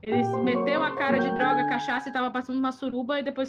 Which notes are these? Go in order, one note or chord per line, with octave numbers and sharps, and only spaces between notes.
A#2 G4 G5
C5 C6
F#3 A#3
C#5 C#6
C#3 C5 C6
C#5 C#6
F#3 A#3
G5 G6
D3 G#5 G#6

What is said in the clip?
Ele se meteu a cara de droga, cachaça e tava passando uma suruba e depois